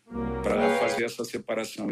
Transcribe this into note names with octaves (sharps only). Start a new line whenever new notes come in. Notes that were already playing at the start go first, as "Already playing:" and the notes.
C2 F#3 A#3
A#3 G#4 B4 C#5 F5 G5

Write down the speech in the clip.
para fazer essa separação.